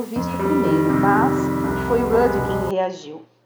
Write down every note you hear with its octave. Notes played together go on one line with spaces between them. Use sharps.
F2
G3
D#3
C3
F2
G3
C2
B3
G#3
B2